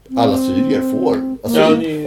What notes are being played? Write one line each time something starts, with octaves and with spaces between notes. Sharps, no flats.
C4
A#3
A#3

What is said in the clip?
Alla syrier får asyl. Ja, det